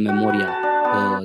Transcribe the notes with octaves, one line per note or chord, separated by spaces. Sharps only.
F#4
B4
A5
D4
B3